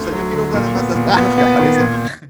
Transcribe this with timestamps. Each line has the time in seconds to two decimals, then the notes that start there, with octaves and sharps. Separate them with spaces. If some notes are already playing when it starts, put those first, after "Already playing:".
Already playing: D2
0.12 F#3
0.33 D3
0.54 A#2
0.75 B3
0.95 A#2
1.17 B3
1.38 B3
1.59 D#3
1.80 A#2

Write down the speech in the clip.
O sea, yo quiero nada más las personas que aparecen